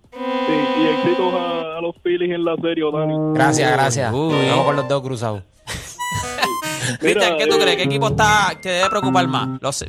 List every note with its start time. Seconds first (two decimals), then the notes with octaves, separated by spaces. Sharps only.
0.18 B3 C4
2.93 D#3
4.29 B3 C4 F#4 A#4 D5 D#5 A5 C6
6.00 B5
6.23 B3
6.42 C6
6.62 D#4
7.49 G4
7.84 C#3
8.09 D#1
8.29 C7
8.83 E6
9.02 C3
9.39 C3